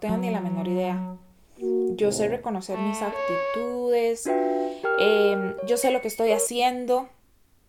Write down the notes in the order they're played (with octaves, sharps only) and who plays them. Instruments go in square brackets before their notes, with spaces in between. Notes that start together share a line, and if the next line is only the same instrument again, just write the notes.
[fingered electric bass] F#3
[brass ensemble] A#3 F#4
D#2 A2 C3
[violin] A3
C#5
[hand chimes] D4 F4 F#4 B4 E5 G5
G4 A#4 G5 F6
C#5
C#7
A#4 C#5